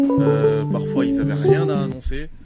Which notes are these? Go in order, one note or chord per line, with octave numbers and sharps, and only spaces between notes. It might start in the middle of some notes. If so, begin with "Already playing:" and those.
Already playing: C#4
B4
D3
A4
D3 A4
G3
C#4
D3
F#4
D3 G4
G3